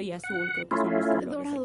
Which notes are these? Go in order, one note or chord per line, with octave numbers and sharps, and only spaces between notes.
F#5
A3 C#4 E4 F4